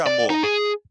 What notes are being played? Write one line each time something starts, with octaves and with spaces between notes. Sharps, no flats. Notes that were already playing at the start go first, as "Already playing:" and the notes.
D5
D#4
G#4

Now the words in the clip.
amor.